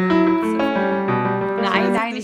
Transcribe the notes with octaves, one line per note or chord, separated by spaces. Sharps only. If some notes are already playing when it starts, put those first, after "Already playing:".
Already playing: F#3
E4
E4
A3
C#4
G3
G3
B2
G3
G3
A#3
G3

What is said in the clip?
Ja. Gibt es zu viel? Nein, nein, nicht.